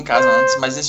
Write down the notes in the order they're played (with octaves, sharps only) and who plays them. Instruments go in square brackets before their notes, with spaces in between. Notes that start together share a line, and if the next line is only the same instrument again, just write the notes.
[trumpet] C5